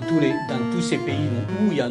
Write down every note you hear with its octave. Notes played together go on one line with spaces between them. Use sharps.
E4
A5
A#3
F4
G#2
F#3